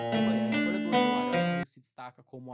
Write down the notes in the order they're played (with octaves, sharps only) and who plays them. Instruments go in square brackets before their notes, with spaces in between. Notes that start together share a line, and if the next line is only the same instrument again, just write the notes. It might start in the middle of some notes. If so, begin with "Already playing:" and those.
Already playing: [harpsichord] A#2
A3
D4
B3
F3